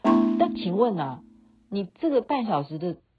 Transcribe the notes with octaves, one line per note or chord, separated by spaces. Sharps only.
A3 B3 D4 E4 C6 C#6